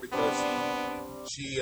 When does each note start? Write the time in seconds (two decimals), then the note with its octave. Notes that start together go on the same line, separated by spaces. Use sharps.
0.13 G3 B3 C4 D4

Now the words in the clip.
because she, she,